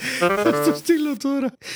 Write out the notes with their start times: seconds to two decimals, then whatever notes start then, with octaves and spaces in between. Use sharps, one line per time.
0.21 F3
0.29 G3
0.37 G#3
0.45 A#2
0.52 D3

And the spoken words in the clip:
Θα στο στείλω τώρα.